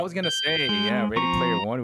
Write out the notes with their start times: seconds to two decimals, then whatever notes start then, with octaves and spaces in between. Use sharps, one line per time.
0.23 G6
0.69 G#3
1.16 F3 C4 A#5 C#6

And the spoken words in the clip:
was going to say, yeah, Ready Player One